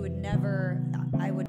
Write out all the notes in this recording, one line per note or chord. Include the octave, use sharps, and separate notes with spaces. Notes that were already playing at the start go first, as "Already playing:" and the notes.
Already playing: F2 C3 E3
C3 D#3 F#3 B3
D3 F3 A3 C4